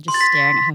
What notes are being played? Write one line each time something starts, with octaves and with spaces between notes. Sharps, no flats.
C6
A6
B6